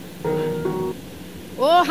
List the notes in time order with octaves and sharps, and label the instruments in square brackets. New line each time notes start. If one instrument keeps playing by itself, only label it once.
[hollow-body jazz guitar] E2 D#3 F#3 [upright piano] A#4
[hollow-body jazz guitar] E2 D#3 F#3 [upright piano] F#4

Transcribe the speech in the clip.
Oh,